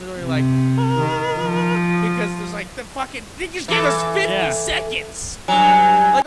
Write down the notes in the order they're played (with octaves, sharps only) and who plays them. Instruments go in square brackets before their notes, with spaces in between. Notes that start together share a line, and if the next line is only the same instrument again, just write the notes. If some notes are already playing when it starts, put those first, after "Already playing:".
[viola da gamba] C3
D#3
F3
[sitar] E3 A4
[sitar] G2 F#3 [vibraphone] G#5